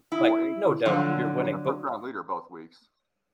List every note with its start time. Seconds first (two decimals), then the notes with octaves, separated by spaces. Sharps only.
0.12 E4
0.85 D3 F3 F#3 C4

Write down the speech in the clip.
Like, Well, no doubt round, you're winning, the but first round leader both weeks.